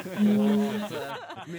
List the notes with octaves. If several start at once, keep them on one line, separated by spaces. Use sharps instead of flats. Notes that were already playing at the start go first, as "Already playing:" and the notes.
G#3